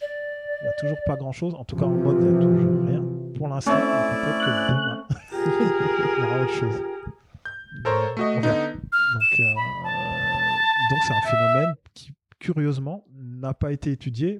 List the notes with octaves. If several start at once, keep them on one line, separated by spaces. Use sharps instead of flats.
D5
C3 E3 F3
A3 C4 C#4 E4 D5 E5
F#6
F4 G4 G#4 A#4 G5
G6
A4 A#4 C5 C#5 A#5
A3 F#4 D#5
D3 B3 D#4
F6
E7
B5
A5
E5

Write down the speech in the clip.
il y a toujours pas grand chose. En tout cas, en mode, il y a toujours rien. Pour l'instant, mais peut-être que demain, il y aura autre chose. Mais euh, on verra. Donc, euh, donc c'est un phénomène qui, curieusement, n'a pas été étudié.